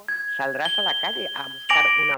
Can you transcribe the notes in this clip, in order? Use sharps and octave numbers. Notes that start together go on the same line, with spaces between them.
G#6
G7
G#5 D6 A#6 D7 F7 F#7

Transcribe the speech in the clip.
saldrás a la calle a buscar una